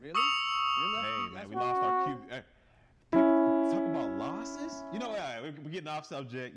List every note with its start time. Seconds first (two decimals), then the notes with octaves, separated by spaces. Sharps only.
0.15 C#6 D#6 E6 C#7 F7
1.56 F#4
3.13 C#4 E4